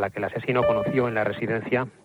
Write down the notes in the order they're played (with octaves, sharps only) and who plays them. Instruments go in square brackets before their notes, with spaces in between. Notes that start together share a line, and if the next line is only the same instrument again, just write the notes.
[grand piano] D5